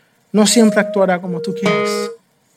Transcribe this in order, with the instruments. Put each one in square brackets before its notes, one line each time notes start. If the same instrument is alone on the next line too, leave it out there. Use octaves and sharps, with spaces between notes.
[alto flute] D#5
A#4
[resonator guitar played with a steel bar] G#3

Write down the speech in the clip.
no siempre actuará como tú quieres.